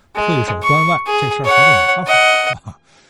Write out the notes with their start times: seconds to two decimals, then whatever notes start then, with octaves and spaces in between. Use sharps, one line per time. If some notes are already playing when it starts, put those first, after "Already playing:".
0.16 G#3
0.63 C#6
1.07 G#4
1.45 C#5 F#5
2.07 D#5 F#5